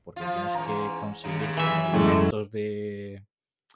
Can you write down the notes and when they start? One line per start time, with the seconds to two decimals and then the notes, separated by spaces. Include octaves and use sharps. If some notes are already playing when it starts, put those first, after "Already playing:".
0.16 F3 F4
0.55 E2 G#2 C#4 A#5
1.24 D#2 C#3 D#4
1.57 E3 E5
1.92 F#2 A2 D3 F#3 G#3 A3